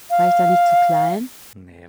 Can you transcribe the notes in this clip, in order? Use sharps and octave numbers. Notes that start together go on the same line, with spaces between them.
F5